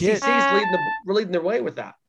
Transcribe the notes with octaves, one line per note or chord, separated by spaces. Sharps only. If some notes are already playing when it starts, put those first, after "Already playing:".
C#4
A5